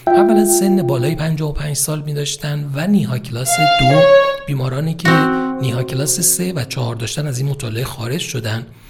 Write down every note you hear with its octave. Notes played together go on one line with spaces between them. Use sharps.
F4 E5 G5
F5
C#5
C4 F#4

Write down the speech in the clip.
اولا سن بالای 55 سال می داشتن و نیها کلاس دو. بیمارانی که نیها کلاس 3 و 4 داشتن از این مطالعه خارج شدن.